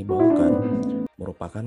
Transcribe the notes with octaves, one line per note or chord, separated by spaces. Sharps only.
F#4
E4
D4
C4
A2 B3
A1